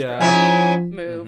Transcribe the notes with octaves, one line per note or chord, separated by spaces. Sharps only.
G#2 F3 C#4 E4 G#5